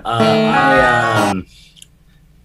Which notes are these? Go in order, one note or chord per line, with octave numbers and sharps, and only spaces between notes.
D#3 A3
C#4 F#5 G#5 D#6
D#5
C#5
G2 B3 D#4